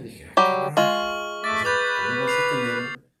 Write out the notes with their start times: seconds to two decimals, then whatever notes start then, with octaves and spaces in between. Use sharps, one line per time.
0.37 F#3 G3 G4
0.77 G#3 F4 C#6 F6 F#7
1.44 A3 E5 D6 A6
1.65 B4 D6 G6 A6
2.28 C7 F7